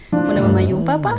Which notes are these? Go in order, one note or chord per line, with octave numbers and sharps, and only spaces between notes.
F3 D4
D2